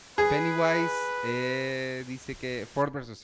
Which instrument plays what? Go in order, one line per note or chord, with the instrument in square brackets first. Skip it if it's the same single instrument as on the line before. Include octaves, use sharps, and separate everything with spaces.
[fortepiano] G#4 [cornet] B4